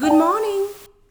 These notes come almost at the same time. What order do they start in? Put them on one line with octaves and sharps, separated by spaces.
G5 D5 A5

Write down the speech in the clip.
Good morning